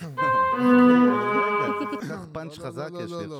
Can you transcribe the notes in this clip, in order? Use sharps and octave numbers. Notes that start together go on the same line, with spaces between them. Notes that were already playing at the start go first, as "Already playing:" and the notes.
C5
B3
G#3